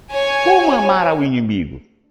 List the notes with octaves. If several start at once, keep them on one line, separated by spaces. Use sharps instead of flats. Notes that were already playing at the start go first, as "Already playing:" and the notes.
C#5 G#5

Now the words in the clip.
como amar ao inimigo?